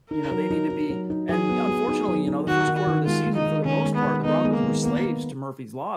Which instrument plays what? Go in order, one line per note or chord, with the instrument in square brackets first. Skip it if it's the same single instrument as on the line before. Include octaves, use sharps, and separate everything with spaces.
[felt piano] D#4 [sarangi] A#4
[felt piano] F#3
D#4
D#4
F#3
D#4
[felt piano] F#3 [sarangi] G#4
[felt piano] B3
B3
D#4
F#3
D#4
[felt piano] D#3 [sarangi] F#4
[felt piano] D#3
[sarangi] F#4
[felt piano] D#3
[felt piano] G#3 [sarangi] F4
[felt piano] D#3
[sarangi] D#4
[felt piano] D#3
[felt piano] D#3 [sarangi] C#4
[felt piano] G#3
[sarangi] B3
[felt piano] D#3
[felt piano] B3 [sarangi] D#4
[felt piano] G#3
[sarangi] A#3
[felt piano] D#3
[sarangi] A#3 [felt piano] B3
[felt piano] B3